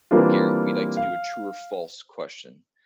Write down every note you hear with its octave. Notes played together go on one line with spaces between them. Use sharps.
E3 G3 A#3 C4 D4 F4
F5